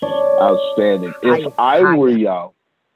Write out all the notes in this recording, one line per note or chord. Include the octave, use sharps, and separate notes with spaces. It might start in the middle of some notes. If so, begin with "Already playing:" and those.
C#5 D5 A5